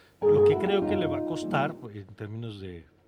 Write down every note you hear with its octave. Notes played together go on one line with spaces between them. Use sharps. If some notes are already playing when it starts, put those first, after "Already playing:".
G2 D#3 G#3 G#4 A#4
G#4 A#4
E4 F#4
F4 G4
F#2 C#3 F#3 D#4 F4
C3 E3 G3 A#3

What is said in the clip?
lo que creo que le va a costar pues, en términos de,